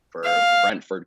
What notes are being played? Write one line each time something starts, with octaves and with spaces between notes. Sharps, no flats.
F5